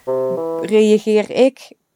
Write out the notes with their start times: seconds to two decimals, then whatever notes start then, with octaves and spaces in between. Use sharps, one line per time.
0.07 C3
0.37 E3